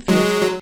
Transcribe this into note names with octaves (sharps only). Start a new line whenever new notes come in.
F#3 G#3
F#3